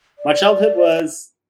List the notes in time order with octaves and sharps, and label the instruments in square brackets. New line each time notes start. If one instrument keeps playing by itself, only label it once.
[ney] D5